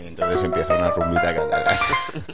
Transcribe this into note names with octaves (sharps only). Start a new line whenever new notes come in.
E5
F#4
E5
D#5
D5
E5
F5
A#4
F5
F5
D6
C6